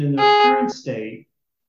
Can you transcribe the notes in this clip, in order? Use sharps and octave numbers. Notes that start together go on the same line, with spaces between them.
G#4